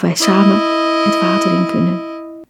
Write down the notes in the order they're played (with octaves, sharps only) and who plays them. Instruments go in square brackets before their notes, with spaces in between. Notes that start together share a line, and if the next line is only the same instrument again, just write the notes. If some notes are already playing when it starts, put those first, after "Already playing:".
[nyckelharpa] E4 D#5